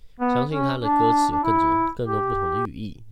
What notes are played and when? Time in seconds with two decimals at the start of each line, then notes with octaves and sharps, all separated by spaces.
0.20 B3
0.51 C#4
0.83 D4
1.32 D4
1.44 E4
2.05 G4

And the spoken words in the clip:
相信他的歌词有更多更多不同的寓意。